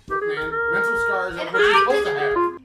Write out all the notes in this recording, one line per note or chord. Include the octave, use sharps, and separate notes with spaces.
G4
G#4
A#4
A#4
A#4
G#4
G4
G#4
G#4
G#4
F4